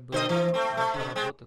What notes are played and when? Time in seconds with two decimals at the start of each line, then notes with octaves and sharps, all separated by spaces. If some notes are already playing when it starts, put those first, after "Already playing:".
0.12 D3 C5 D#5
0.29 E3
0.54 A3 C4
0.77 A3
0.94 C#3
1.16 G#3 C4